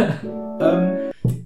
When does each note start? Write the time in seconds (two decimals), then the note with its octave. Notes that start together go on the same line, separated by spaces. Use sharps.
0.23 A3 F#4 A4 D5
0.60 C#4 D#4 E4 F#4 C#5